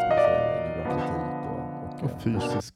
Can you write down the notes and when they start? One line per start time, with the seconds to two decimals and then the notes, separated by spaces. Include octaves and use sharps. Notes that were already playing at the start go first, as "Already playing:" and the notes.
Already playing: A#2 F#3 A#3 D#4 F5 F#5
0.11 D#5
0.17 D5
0.24 D#5
0.85 D3 F3 B3
2.37 B2 A#3 D4